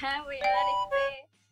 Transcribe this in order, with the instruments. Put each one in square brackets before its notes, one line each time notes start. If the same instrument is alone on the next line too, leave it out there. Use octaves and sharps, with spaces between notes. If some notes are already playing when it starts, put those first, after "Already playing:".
[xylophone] F#7
D5 G5
[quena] B5
C#5